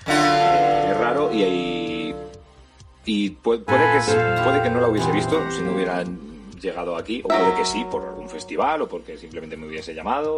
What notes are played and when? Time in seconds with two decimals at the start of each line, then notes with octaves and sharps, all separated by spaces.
0.06 F#2 D3 F4
3.68 A#2 F4 A4 B4 G#5
4.08 F2 A#2 A4 C5 F5
4.36 E4 F4 G4
4.97 C3 E3 B3 C4 C5
5.32 G4 F#5 A#5
5.65 A#3
7.30 F#3 A#4 E5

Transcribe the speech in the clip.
Eh, es raro y y puede, que no la hubiese visto si no hubiera llegado aquí, o puede que sí, por algún festival, o porque simplemente me hubiese llamado,